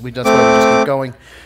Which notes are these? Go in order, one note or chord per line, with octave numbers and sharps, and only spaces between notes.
A3 C4 D6